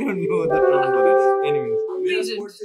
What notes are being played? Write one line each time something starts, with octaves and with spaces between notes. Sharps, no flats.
G4
A4
B4
G4 C5 E5
F#4
G4
C5
A4
A4
F#4